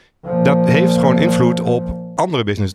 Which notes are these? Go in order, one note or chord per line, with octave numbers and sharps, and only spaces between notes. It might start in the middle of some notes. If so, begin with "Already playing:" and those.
A#2 F3